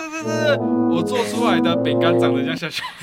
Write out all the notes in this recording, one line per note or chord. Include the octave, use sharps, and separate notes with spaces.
A#2 A3
A2 B3
G#2
A2 B3
A#2 C4